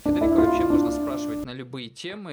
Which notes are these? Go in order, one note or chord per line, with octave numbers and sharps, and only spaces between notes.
D4
E4
F4
E4
D4